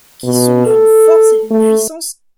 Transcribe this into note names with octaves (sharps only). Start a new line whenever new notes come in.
B2
A4
A3